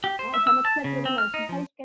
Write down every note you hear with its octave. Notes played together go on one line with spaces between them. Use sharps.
G4
C5
E5
E6
A5
C#3
C4
F6
D#4
F3